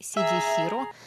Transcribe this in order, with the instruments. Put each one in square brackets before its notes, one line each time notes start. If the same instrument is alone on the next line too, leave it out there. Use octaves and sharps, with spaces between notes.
[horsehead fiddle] G#4 A#5 [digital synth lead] E5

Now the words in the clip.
Сигихиро,